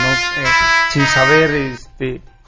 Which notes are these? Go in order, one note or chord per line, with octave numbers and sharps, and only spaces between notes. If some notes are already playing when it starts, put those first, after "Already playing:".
Already playing: F4
E4
D#4